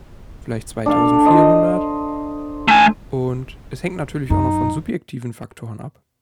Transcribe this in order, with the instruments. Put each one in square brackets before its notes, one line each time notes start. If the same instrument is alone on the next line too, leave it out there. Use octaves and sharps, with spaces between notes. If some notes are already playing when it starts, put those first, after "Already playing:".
[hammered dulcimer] D4 A4 F5
C5 D#5 A#5
[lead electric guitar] A3 G#5
[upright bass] F#2 [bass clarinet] D#4